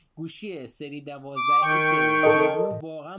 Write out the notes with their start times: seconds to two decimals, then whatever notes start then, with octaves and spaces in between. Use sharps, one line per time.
1.37 D6
1.62 D#3 G5 C#6
2.23 A4 A#4 D#5